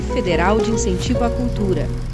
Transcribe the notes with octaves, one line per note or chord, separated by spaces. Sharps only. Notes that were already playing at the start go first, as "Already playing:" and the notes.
Already playing: B2 G#3
B4
B2 G#3 A#4
A#4
G#4
B2 A#3 A#4
B2 A#3 C#5
B2 A#3